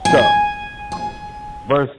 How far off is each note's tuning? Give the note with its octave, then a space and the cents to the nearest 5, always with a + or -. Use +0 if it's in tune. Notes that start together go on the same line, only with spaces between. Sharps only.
G#5 -5
G#5 +15